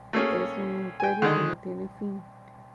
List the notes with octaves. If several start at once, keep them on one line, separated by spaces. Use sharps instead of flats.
A3 A#3 C#4 G#4
G5 G#5
D3 D#3 G#3 D#4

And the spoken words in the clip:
es un imperio que no tiene fin.